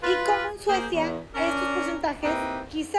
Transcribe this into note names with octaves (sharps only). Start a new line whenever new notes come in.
F4 B4
A#3 G#4 C5
E2
C#4 D4 A#4
A#3 C4 D#4 E4 G4 B4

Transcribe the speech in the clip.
Y como en Suecia estos porcentajes quizá